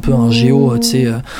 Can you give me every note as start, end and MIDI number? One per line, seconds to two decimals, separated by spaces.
0.01 1.11 58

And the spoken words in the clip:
peu un géo, tu sais, euh,